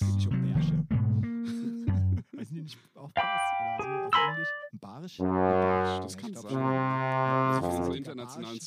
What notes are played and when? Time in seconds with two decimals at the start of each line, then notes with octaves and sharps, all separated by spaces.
0.01 G2
0.31 C3 F#3
0.55 F1 D#3 F3 A#3
0.91 G#2 B2 G#3 A3
1.23 A#3
1.88 F#2
3.17 F5 G5 B5 D6
3.79 G4 G#4
4.13 A#4 G#5 B5 C6 E6
4.28 D5
5.20 F#2
6.51 C3
7.59 F2